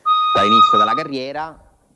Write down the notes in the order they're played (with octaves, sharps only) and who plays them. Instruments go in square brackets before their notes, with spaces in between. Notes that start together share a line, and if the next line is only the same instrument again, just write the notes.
[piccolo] D#6